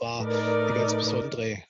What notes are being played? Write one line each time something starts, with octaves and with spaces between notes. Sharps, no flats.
A2 A3 D#4 A#4 B4 D5